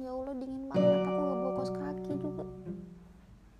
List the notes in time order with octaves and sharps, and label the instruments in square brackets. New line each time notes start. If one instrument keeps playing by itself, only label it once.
[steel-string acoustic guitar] F#3 D5